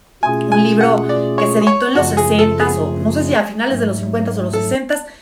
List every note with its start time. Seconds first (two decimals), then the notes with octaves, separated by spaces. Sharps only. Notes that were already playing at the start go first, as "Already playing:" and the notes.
0.23 B2 A3 C#4 F4 G#4 G#5
0.52 G#5
0.81 F#5
1.09 D5
1.38 C#5
1.67 C#5
1.95 F#2 C#3 F3 A3 F4 F#4
2.17 G#4
2.39 A4
2.60 G#4
3.67 G#2 F#3 A3
4.53 A4